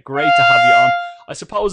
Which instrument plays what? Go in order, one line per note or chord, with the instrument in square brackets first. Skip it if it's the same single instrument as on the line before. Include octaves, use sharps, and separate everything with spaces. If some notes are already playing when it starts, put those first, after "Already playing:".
[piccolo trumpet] F5